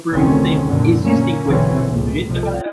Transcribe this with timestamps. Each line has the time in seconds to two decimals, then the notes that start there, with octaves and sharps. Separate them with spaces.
0.12 F1 D2 D3 D#3 C4 C#4
0.66 F#2 A#2 D3
1.04 A#2 D3 A#3 C#4
1.46 F#1 B1 D3 E3 C4 C#4
1.88 C#2 A2
2.28 C2 F3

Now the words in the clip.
por muito tempo. Existem coisas assim, do jeito que a galera